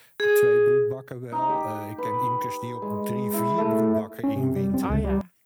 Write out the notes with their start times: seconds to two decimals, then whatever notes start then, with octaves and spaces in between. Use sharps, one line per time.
0.20 G#4
1.32 D#4
1.49 G4
1.98 B4
2.82 G#3
3.34 E4
3.58 A3
4.24 C#4
4.36 C3
4.56 G3
4.74 C4
4.90 C#2
5.05 G3